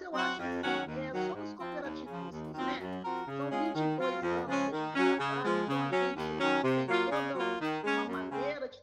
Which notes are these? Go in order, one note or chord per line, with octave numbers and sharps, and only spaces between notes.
F#3 C4 F#4
F2
D#3 F#3 C#4 F#4
D#2
D#3 F#3
G#2
F3 C4
D#2
C#3 F3
D#2
D#3 F#3 C4 F4
F#2
F3 C4 F#4 A#4
C#3
G#3 C#4 F4 G#4
D#3
F#3 C4 F4
F2
C#3 F3 G#3 C#4
D#3
F#3 C#4
C#3
F3 G#3
C#3
F#3 C#4
D#2
D#3 F#3 C#4
C3
F#3 A#3 F4
C#3
F#3 A#3 F4
D#3
G#3 C#4
F#2
C#3 G#3 C4